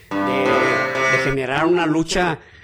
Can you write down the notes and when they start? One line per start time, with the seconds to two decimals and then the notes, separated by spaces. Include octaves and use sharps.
0.11 G2
0.45 A2
0.54 C3
0.95 C3